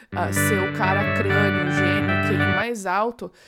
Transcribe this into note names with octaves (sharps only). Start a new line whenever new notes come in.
G2
D3 B4 D5
D3
G2 E5
D5
C#5 E5
G2
D3 D5 F#5
D3
G5
G2 D5 F#5
G2
E5 G5
D3
D5 F#5